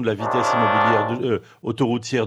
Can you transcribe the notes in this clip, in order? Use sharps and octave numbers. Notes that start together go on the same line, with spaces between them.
C3 D#3 F3 G#3 C#4 D4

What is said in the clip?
de la vitesse immobilière de, autoroutière